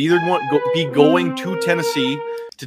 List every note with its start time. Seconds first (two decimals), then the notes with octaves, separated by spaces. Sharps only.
0.12 G#5
0.52 B4
0.92 C4
1.47 A#4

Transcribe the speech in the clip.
either want go, be going to Tennessee to